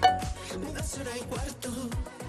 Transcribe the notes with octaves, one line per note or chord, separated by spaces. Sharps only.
D5 F#5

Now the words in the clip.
me das hora y cuarto,